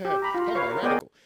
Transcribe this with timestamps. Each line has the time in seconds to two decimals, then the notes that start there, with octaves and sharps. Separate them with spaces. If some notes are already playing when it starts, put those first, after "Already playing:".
0.05 G4
0.22 A#5 B5
0.35 F4
0.55 B4 C#5 F5
0.71 A#4
0.83 B3 G#4 D5 D#5 G5 G#5